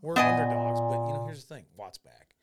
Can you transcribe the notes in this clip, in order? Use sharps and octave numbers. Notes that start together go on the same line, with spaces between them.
A#2 B3 D#5 G#5